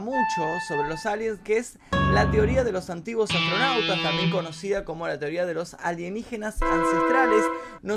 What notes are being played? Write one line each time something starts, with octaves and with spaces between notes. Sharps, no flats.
A5
C#2 F#2 C#5
E3
E4 B4 C5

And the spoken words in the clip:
mucho sobre los aliens, que es la teoría de los antiguos astronautas, también conocida como la teoría de los alienígenas ancestrales. No